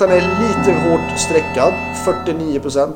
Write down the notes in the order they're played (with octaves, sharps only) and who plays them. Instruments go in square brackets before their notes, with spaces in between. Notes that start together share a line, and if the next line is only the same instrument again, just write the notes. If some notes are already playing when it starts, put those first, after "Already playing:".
[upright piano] F1 [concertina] E5 A5 E6
[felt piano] C#3 E3 B3